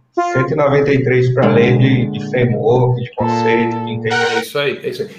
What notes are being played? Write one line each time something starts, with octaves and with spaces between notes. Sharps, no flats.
F4
A#2 D3 G#3
A#2 A4
A#4 F#5 G5 F#6